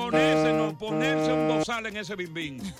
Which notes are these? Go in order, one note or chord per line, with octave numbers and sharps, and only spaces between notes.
D#3
D#3